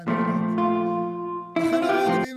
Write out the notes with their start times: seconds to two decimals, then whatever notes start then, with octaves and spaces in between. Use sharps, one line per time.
0.08 A#2 F3 A3 C4
0.58 F4
1.56 E4
1.73 E4
1.82 F4
1.89 G4
2.06 A2 F3 C4